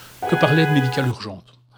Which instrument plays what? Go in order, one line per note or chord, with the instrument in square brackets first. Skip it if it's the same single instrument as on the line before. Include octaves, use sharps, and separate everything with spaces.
[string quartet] G#4 B4 G#5 [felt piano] F#5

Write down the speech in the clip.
que par l'aide médicale urgente.